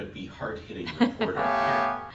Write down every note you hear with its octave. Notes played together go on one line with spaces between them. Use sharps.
A3 B3 G4 C#5 F5 G#5